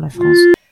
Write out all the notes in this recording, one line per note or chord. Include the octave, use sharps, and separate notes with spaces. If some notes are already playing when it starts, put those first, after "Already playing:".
F4